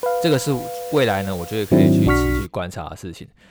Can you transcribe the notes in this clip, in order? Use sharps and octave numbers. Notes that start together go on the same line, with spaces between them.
B4 F5
G#2 D#3 F#3 C4 D4 E4
B1 D4 F#4 C#6 F6 B6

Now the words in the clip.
这个是未来呢我觉得可以去持续观察的事情。